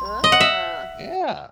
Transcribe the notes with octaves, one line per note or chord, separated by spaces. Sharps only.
D#5
F#5
E5